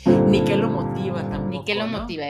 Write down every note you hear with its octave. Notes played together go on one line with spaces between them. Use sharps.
G2 A#2 D3 C4 D#4